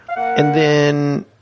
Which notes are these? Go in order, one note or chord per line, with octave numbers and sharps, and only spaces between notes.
F5
A#3 F#5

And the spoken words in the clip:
and then